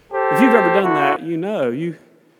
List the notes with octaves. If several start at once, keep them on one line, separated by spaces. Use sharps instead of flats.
G4 A4 C5
D3 E4 F#4